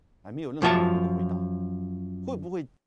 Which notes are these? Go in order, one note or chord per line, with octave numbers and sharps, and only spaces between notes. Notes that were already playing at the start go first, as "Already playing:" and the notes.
F#2 F3 F4 E5 A5